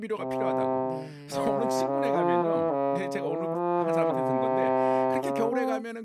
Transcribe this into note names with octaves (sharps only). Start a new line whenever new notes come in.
C3
C#3
C3
C#3
F3
E3
C#3
C#3
E3
F3
E3
C3
C#3
C4